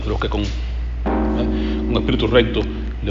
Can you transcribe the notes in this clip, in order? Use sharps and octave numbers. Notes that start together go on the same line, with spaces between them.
G3 A3 C4 D4 D#4 F#4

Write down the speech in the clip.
de los que con un espíritu recto le